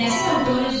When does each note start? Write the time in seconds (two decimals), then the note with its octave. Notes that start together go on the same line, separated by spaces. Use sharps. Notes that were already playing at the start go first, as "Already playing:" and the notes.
Already playing: C3 F3
0.09 A3 B5
0.28 C4
0.46 B2